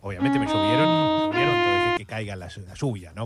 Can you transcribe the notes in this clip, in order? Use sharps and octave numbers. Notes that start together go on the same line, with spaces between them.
C#4
D#4
F4